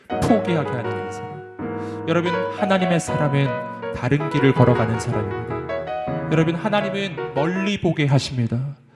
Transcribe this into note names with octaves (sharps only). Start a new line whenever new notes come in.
G#2 F#3 A#3 D#5 F#5
C#5 E5
A#4 C#5
G#4 B4
F#4 A#4
G#2 E3 A#3
B4
A#4 C#5
D#5 F#5
F#5
C#5 E5
A#2 F#3 B3 B4 D#5
B4 D#5
A#4 C#5
E4 G#4
B4
F#4 A#4
E2 B2 A#3 G#4 B4
G#4
F#4 A#4
F#4 A#4
E4 G#4
F#4
E4 G#4
C#5 E5
D#5 F#5
D#2 C#3 E3 B3
C#5 E5
F#4 A#4
F#4 A#4
E4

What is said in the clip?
포기하게 하는 인생. 여러분, 하나님의 사람은 다른 길을 걸어가는 사람입니다. 여러분, 하나님은 멀리 보게 하십니다.